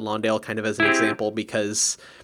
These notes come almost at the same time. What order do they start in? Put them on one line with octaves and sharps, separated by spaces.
E4 G#4 G4 C4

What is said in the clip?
Lawndale kind of as an example because.